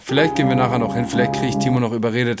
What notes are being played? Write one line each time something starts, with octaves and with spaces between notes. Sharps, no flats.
G4
C#2 G#4
C#3 G3
C#2 G#4
C#3 G3
C#2
C#3 G#3
G#4
C#2 G4
C#3 G#3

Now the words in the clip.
Vielleicht gehen wir nachher noch hin. Vielleicht kriege ich Timo noch überredet.